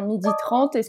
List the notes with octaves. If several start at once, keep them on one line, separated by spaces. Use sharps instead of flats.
D5 D#5 A5 D6 D#6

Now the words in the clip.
midi 30. Est-ce